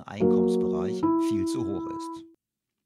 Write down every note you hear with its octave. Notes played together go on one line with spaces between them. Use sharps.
F#3 A#3
E4